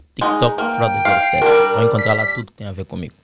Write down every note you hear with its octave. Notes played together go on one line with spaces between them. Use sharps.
G#3 D#4
A#3 G5
F5 C7
G3 D4 A#4
B6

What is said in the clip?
TikTok, Fraldas 07. Vão encontrar lá tudo que tem a ver comigo.